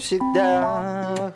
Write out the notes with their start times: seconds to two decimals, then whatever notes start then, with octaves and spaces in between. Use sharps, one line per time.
0.20 C4 G5 B5
0.62 E5 A5 C#6